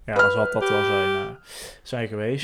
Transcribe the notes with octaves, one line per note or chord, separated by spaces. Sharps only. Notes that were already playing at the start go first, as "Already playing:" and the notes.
B4 F6
G4